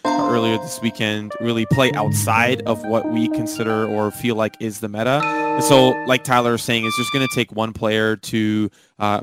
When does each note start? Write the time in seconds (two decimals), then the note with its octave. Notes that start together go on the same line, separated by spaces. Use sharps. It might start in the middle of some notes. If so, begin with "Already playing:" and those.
0.05 B3 D4 C5 E5 F5 A#5
1.30 D5
1.73 A#5
1.91 D3
2.07 G#2
2.37 A#3
2.66 D#4
2.84 G5
3.04 D#4
3.31 D#4
3.55 F6
3.70 G5
5.20 D#3 D5 A5 E6 D#7
6.84 D6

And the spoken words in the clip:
uh, earlier this weekend really play outside of what we consider or feel like is the meta. And so, like Tyler is saying, it's just going to take one player to uh,